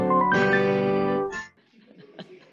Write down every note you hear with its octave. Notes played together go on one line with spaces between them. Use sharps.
C6
B5
G6
G6
A6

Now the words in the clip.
I